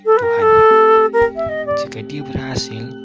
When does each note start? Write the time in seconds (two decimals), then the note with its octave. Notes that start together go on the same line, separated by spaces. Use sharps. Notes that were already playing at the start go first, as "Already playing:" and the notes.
0.05 A4
0.17 B4
0.22 A#4
0.41 A4
1.13 A#4
1.36 E5
1.48 D#5
1.66 D5